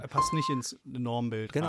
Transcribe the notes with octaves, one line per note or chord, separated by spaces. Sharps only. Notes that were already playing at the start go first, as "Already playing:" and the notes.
C6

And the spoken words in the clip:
Er passt nicht ins Normbild genau.